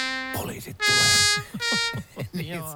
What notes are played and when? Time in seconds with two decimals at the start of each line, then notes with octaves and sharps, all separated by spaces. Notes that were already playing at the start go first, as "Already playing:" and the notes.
Already playing: C4
0.81 G#4
1.60 A#4